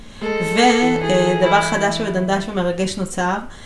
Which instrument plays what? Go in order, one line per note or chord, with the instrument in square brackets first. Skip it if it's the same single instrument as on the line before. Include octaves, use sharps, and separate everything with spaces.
[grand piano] G#3 [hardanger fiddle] A4
[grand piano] E3
[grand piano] E3 [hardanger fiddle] G#4
[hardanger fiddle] E4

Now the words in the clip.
ודבר חדש ודנדש ומרגש נוצר,